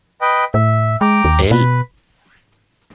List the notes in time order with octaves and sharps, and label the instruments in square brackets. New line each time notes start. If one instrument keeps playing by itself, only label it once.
[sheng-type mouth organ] B4 D#5 G5
[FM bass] A2 [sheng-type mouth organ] E5
[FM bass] G#3 [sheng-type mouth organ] G5 A#5 D6
[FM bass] D#2
[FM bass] B2 [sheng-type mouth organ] B4